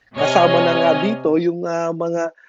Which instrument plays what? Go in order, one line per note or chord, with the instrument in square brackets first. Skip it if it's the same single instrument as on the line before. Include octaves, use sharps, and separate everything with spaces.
[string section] C3 C#5 D#5 G#5 F6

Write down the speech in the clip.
Kasama na nga dito yung uh, mga